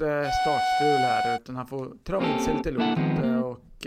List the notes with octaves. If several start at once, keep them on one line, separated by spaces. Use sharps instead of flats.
F#5
A#3 C4 C#4 F#4 G4 A4
A#3 D4 E4 A4 F5 F#5
D#3 F3 G#3 B3 C4
A#3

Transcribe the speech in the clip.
eh, startstrul här utan han får trava in sig lite lugnt eh, och